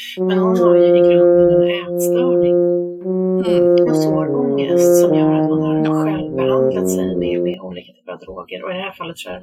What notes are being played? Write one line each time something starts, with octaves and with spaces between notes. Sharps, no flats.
F#3
F3
F3
F#3
F3
D#3
C#3
F3
D#3
D#3
C3
F#2
F2